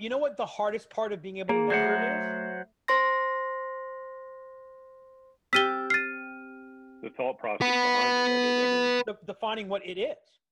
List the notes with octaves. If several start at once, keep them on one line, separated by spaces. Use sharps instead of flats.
A#3 G#4
F#3 A3 C5 E5 F#5 C7
C5 C6 A#6
C4 G4 E6 F6 A6 B6 D#7 G7
F6 A6 C7 D#7
B4 F#5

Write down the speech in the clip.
You know what the hardest part of being able to measure it is? The thought process behind it. I, I mean, the, defining what it is.